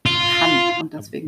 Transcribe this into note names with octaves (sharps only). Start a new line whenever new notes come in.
F4